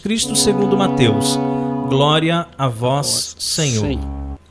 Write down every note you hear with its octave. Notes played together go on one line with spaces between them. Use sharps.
C#3 B3
C#2